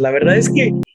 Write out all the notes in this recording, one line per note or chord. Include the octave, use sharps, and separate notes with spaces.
C#3 F3 G#3 C4 F4